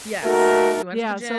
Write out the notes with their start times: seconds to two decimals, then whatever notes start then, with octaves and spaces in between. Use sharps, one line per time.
0.24 A3 A#3 D#4 F#4 A#4